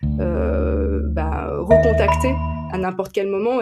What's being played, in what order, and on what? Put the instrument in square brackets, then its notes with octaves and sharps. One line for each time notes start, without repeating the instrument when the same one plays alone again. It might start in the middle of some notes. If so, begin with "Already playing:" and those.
[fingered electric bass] D2
[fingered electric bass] D#2 [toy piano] E5
[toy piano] B5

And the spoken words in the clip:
euh, bah, recontacter à n'importe quel moment.